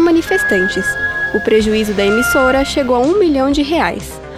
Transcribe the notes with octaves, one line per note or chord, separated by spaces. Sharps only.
G#6
F5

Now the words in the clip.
manifestantes. O prejuízo da emissora chegou a um milhão de reais.